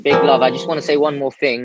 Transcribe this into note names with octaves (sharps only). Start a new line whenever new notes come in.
E3 F3 G3 A#3 C4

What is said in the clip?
Big love. I just want to say one more thing.